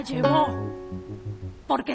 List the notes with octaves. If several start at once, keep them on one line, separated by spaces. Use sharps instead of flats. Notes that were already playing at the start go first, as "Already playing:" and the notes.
D#3
C#3 C#4 F#4 C#5
F#2
G#2
F#2
G#2
G#2
F#2